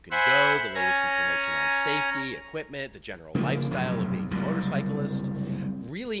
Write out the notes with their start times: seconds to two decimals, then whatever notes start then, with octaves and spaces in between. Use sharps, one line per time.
0.11 C5 E5 F#5 G#5 B5 C6
0.75 C#4 G#5 A#5
3.35 C#3 F3 A#3
3.71 F1 B1 G2
4.31 F#1 C2 F#2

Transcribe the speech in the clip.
can go, the latest information on safety, equipment, the general lifestyle of being a motorcyclist. Really